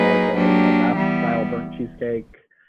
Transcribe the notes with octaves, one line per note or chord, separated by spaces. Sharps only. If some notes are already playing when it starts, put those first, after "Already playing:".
Already playing: F#3 A#3 D#4 G#4 B4
F#3 A#3 D4 G4
E3 G3 B3